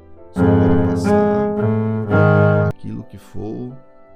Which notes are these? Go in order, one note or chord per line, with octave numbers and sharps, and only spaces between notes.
F2 G#2
G#3
A2
G#2 D#3